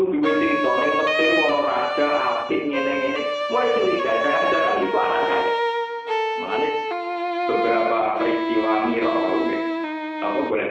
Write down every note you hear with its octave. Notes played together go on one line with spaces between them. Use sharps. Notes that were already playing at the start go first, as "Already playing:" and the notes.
C#5
D#5
D5
C5
D5
C#5
A#4
A4
A4
F4
E4
E4
D#4